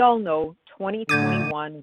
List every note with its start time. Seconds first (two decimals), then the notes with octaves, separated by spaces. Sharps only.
1.09 A2 D3 D4 D6 G6 G#6 D#7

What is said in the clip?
all know, 2021